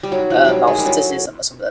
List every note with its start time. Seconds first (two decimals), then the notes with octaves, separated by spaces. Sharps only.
0.03 G3
0.12 F#3 D#4
0.30 F3
0.36 G4
0.45 F#3 G3
0.61 A#4
0.67 G#3
0.78 G3
0.85 F#3 E4
1.10 A4